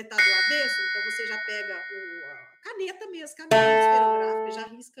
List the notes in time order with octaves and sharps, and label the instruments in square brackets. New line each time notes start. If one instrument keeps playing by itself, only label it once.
[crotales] F#6 A#6 C7 C#7
[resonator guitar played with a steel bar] A3